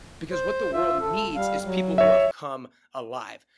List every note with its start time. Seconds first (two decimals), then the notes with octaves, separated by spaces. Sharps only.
0.32 C5
0.73 F4 E5
1.01 A4
1.35 G3 F5
1.65 F#3
1.98 C#5 E5